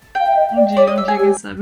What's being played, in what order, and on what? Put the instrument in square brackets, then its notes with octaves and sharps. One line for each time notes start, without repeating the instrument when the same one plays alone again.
[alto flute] F5 [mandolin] G5
[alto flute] E5
D#5
D5
[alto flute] C#5 [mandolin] D5
[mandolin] D#5
E5
G#5
[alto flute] G4